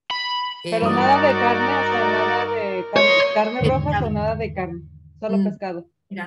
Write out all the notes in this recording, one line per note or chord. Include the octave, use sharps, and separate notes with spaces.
B5
G2 D#4 F#4 A#4 D5 D#6
C#5 D#5 C6
E2 G#2 D3 D#3